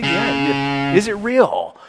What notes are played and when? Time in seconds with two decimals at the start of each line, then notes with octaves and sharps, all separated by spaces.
0.03 C#3